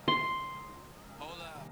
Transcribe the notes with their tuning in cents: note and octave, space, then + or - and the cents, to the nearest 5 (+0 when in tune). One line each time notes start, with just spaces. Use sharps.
C6 +0